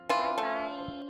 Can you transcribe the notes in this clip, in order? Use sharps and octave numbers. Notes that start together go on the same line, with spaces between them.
E3 F4
A3